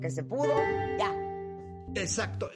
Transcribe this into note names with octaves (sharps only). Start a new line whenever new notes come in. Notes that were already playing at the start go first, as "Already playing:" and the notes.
Already playing: C3
A4
G2 G4
F2
F2
F2
G2